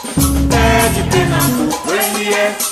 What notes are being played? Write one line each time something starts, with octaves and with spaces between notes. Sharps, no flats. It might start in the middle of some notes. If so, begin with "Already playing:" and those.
D#2 C#4
E1
C#2
B2
E1
E1
C#3
F#1
B3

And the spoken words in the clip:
É de Pernambuco, ele é